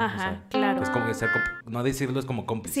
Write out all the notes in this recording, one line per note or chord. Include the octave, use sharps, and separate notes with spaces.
C4
D4
F4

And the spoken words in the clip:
Ajá, claro. Es como ser, no decirlo es como cómplice.